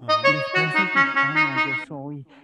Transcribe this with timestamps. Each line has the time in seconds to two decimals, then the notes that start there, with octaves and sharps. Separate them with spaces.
0.09 D#5
0.24 C#5
0.55 F#4
0.75 D#4
0.96 C#4
1.16 C#4
1.36 D#4
1.57 D#4